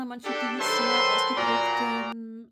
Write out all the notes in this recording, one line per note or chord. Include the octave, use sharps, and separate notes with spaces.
D4 G4 A4
D#3 F#3 A4 B4 C5 C6
A#2 F#4 D5 A#5